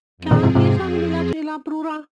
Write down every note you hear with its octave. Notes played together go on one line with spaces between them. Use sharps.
F2 F3 C4 G#4
A#2 D#3
G#2 C3
G#2 C3